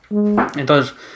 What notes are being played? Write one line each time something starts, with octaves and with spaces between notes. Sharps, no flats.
G#3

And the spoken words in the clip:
Entonces,